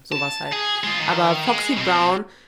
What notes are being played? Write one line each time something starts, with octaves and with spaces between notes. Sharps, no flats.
A5
G#4
G#3 F4
D#3
G#3
B2 C4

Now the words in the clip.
Sowas halt. Aber Foxy Brown,